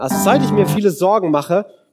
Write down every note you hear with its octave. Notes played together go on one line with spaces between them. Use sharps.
G2 G5
D3
G#1